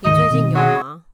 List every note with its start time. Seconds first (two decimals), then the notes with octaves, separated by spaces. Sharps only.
0.05 D2 G#2 D#3 D#5
0.30 B2 D#3 C4
0.56 F#3 G#3